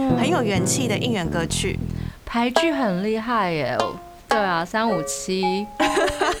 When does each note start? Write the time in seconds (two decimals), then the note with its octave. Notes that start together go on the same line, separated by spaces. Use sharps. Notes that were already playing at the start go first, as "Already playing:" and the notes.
0.10 B2 E3 F3
0.55 A2 C3 E3 F#3
1.25 D2
1.50 E1
2.56 E4
3.80 F4
4.31 C#4
4.87 G#4 C#5 F5
5.43 G#5
5.80 D4 D#5 G5 G#5 B5 C6
5.99 D5
6.21 A4 F5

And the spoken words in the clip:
很有元气的应援歌曲。排剧很厉害耶，对啊，三五七。